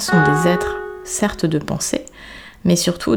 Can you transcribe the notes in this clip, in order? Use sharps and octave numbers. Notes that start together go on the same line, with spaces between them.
F#4 G#4